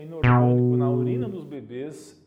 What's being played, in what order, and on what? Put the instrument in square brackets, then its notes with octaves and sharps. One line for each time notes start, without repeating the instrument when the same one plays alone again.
[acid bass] B2